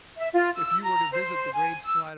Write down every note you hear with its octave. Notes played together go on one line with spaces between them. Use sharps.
E5
F4
E6
A#5
C5
G#5
E6